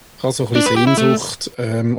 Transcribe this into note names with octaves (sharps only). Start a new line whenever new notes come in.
D4
B4
G4
E4
A3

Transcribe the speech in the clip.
Ich habe so ein bisschen Sehnsucht ähm,